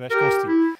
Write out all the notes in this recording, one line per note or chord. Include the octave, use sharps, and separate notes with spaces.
G4 A#4
E4